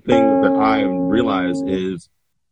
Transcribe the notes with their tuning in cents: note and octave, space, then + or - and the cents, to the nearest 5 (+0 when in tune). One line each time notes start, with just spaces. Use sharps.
C#4 -25 A4 +35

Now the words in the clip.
things that I realize is,